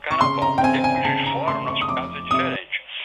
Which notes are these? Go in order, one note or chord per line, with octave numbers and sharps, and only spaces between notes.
C#6
C#3 C6
A#5
G5
C4 G#5
G#5
G#5
C#3 A5
A#5
A3 C6
C#6
D#6
F2 D6
C3 D#6